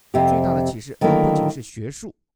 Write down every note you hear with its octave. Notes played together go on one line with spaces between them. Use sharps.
F2 C3 G4
D3 D#3 F#3 A3 A#3 E4